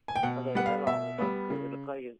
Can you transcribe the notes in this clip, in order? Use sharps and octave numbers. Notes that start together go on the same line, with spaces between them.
G#5
G5
B2 F#5
G3 B3 F#5
F5
B2 E5
G3 B3
C#3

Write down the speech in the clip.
ก็เลยก็ลองก็คือก็